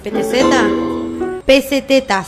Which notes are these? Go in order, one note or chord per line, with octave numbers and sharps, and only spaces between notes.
A3 C#4 G4
E2 D4 C5 A5 C6
F#4